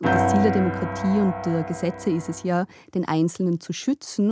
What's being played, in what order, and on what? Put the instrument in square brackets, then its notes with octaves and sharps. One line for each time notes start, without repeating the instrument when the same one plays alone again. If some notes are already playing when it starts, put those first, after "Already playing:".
[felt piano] C2 G2 F#3 G6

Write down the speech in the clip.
Und das Ziel der Demokratie und der Gesetze ist es ja, den Einzelnen zu schützen